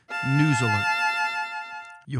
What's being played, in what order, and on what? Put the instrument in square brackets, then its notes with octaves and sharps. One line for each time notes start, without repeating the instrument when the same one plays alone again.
[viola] F5 A5